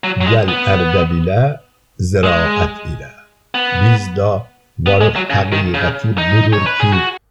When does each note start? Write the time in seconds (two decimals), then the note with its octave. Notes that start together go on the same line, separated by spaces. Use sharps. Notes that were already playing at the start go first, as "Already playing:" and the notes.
0.04 F#3
0.21 F#3
0.26 G#3
0.48 B3
2.23 G#3
3.55 B3
4.86 B3
5.01 G#3
5.16 F#3
5.30 C#3
5.52 D#3
5.74 C#3
6.18 D#4
6.53 C#5
6.67 B4
6.80 G#4
6.93 F#4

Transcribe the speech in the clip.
گل اردبیله زراعت ایله. بیزدا وارخ حقیقتی بودور کی